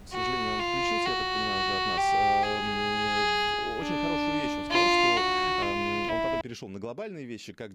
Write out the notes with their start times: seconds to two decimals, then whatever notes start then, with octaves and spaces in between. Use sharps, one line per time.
0.13 F#4
0.59 F4
1.05 F#4
1.97 G4
2.43 G#4
3.80 D4
4.70 F4
5.17 F#4
5.63 F4
6.09 E4